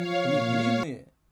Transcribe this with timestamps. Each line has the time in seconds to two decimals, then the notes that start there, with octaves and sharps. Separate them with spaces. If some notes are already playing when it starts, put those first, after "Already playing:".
Already playing: F3 C#5 F5
0.34 A#2